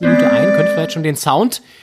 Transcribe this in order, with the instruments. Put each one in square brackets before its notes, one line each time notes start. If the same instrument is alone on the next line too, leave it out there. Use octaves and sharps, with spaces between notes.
[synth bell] G#3 B3 C4 [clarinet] D5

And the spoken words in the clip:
Minute ein. Könnt vielleicht schon den Sound